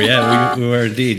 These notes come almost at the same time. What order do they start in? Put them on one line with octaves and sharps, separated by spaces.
D5 F#5 G#4 F5 F#4